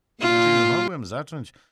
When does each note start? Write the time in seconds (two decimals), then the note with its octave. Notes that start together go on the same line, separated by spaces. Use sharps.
0.21 A#2 F4